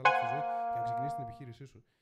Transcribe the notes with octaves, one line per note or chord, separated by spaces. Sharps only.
A#3 C5 F#5 G#5